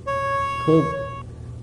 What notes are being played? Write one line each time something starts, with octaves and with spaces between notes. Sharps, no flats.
C#5